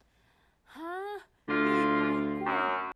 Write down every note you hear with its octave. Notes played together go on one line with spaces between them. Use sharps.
D2 D3 F4
F#2